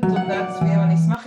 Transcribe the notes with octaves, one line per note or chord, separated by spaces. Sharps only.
F#3
F#5
D5
E3